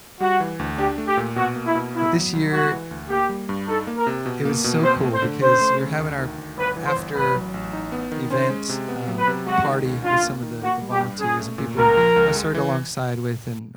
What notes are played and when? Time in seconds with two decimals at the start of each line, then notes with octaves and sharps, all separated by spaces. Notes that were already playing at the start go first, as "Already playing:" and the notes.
0.20 G3 F#4
0.40 E3
0.59 D2
0.78 D4 G4
0.98 A3
1.08 G4
1.17 A#2
1.36 B2 F#4
1.56 A#3
1.66 E4
1.75 B2
1.94 B3 E4
2.13 F#3
2.33 C2
2.52 G#3 F#4
2.71 E3
2.91 D2
3.09 A#3 G4
3.29 G3
3.49 G2
3.68 D#4 A4
3.87 A#3
3.97 A#4
4.07 C3
4.26 B2
4.45 A#3
4.64 B2
4.83 C4 C5
5.03 A3
5.13 C5
5.22 D3
5.41 C#4 C5
5.61 A3
5.80 C#3
5.99 D2
6.18 D#3
6.38 D2
6.57 G1 B4
6.76 E3
6.86 C5
6.96 G1
7.15 A1 B4
7.34 F#3
7.54 A1
7.73 D#4
7.92 B3
8.12 D#3
8.30 C#4 C5
8.50 G#3
8.69 C3
8.88 B3
9.07 F#3
9.18 B4
9.27 C3
9.46 G#3 F#4
9.66 D#3
9.85 C#2
10.04 D4 F4
10.23 A#3
10.43 D#3
10.62 A#3 F#4
10.81 G3
10.91 G4
11.01 G2
11.20 C#4 G#4
11.39 A3
11.58 A#2
11.77 C#2 A#4
11.97 F3
12.16 C#2
12.36 G#3
12.54 E3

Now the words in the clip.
but this year, it was so cool because we were having our after event um, party with some of the, the volunteers and people who I've served alongside with, and